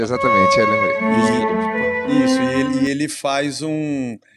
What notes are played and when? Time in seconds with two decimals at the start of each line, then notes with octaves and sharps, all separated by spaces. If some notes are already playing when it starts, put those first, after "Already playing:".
0.18 C#5
0.99 A3
1.73 B4
2.08 C4